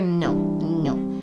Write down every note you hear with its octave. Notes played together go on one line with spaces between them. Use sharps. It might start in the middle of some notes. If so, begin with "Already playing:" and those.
E3 G3 D4
G3 C4 G4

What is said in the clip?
no, no,